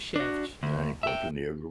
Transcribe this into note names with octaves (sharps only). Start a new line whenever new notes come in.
D4 F#4
D2
E5 G5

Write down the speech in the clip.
Shaft. É, enquanto negro,